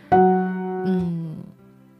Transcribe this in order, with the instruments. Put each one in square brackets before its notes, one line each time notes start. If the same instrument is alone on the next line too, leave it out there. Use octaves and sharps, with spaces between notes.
[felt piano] F#3 F#5